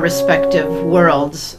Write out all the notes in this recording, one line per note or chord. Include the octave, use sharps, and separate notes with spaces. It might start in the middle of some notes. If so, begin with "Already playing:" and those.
Already playing: C3 F#3 C#4 C#5
A#4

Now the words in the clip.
respective worlds